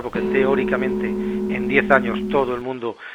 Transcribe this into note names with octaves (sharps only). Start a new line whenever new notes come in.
G#3 A3 B3 F#4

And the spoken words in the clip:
porque teóricamente en 10 años todo el mundo